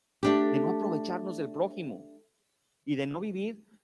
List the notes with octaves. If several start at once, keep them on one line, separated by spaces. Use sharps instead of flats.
A3 D4 G4